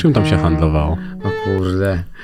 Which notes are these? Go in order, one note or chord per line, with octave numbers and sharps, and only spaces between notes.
D#3
F#3
A4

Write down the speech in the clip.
Czym tam się handlowało? O kurde,